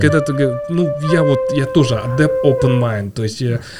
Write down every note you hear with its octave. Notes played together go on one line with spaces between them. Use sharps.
D5
D5
C5
B4